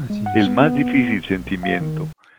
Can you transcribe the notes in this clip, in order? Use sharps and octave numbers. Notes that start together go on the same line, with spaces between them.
G#3
F#5
B3
B3
B1
F5
D#3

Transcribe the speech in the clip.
El más difícil sentimiento